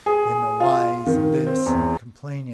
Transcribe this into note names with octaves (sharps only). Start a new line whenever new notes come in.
G#4
F4
D#3
C4
E2